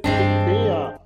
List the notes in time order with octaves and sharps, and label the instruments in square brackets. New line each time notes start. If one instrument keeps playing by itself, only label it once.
[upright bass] G2 E3 [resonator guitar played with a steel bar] G#3 C4 D4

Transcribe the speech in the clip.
porque ele tem a,